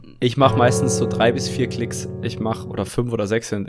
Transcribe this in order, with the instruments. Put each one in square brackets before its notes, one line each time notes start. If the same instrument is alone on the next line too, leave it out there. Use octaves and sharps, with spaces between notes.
[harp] F#2 A2 C3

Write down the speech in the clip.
ich mache meistens so drei bis vier Klicks. Ich mache oder fünf oder sechs sind.